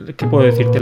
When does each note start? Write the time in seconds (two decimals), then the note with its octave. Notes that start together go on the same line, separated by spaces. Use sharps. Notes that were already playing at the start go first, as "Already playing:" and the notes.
0.21 A#2 A#3 G#4
0.39 B4
0.49 A#4
0.58 A#2 A#3 B4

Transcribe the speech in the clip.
¿qué puedo decirte?